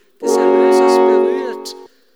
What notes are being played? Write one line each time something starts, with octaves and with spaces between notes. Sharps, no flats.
A#3 C#4 F#4 G#4 A#4